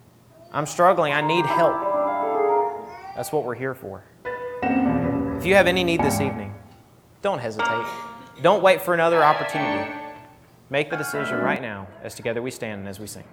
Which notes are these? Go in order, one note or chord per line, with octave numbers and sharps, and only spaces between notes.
C6
A#4
G4
E4
A5
G3
D4
F5
A4
G#4
A#4
B4 A6
F#2 A#3 C4 F#5 A#6 E7
E2 B2 F3
D#1 F#2 B4
E2 G#2 F5 G5 G#5 C#7
A#3
A#4 D5 E5 F5 G#5 A5
A3 D4 D#4 C#5 G5 C#7
F5 F#5 G#5 C#6 F6 G6
D2 B4 E5 B5 F6
C4 D4 F#4 B4
G3